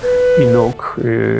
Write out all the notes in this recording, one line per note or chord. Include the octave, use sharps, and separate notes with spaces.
B4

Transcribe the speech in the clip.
i nóg, e,